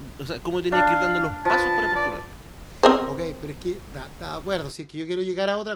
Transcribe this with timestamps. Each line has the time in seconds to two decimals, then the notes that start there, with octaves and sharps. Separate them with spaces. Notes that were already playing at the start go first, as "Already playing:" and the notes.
0.72 D4 F5
1.45 F3 B4 A5
1.95 D5
2.83 C4 A#4 C5